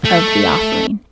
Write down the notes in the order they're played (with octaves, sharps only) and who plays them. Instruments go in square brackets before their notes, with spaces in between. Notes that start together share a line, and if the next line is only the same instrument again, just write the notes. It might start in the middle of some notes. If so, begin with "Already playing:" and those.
[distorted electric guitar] A3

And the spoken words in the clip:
of the offering.